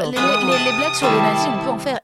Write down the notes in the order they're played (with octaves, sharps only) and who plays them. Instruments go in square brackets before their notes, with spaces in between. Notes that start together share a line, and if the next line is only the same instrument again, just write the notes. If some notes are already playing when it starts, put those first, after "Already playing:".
[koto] E3 G#3 B3 [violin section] D#6
[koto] C3 A5
[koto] D#3 G3 C4 [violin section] E4 A4 A5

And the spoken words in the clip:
hein, Les, blagues sur les nazis, on peut en faire.